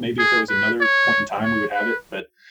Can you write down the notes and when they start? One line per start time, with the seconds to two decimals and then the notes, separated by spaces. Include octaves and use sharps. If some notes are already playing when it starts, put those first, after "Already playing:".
0.19 G#4
0.49 B4
0.80 C#5
1.44 C#5
1.74 B4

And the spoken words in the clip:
Maybe if it was another point in time, we would have it, but